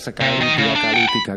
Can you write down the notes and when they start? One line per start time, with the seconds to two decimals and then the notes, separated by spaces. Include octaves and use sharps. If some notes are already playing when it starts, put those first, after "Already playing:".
0.21 C3
0.41 D#3 D#5
0.58 C#3
0.76 D4
0.94 F#5 G5
1.09 B5